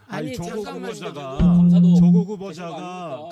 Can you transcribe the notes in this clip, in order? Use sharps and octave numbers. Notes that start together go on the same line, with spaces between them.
F3